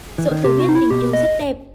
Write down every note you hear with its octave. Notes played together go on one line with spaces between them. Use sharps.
E3
D#3
C3 G4
F#4
D#4
E4
B2 G4
D#5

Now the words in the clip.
dẫu tớ biết tình yêu rất đẹp,